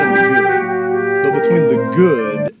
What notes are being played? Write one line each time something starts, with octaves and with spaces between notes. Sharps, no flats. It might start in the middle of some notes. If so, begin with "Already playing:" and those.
Already playing: A#2 G3 C4 D#4 G4
A2 F#3 A#3 F#4
G4
A#2 A3 C4 D#4 A#4
C5
D3 A3 D4 D5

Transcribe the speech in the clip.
and the good, but between the good